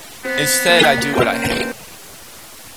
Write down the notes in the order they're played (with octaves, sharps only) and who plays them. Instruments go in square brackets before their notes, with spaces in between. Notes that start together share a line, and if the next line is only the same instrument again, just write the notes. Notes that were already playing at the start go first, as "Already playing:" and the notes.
[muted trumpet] B3 [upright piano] C4
[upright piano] A#3
[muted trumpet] C4 [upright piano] C#4
[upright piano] A#3
B3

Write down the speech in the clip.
Instead, I do what I hate.